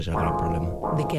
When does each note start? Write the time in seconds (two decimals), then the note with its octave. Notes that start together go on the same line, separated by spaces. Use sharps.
0.14 A1 G#2 F3 G#3
0.82 A1 G#2 F3 G#3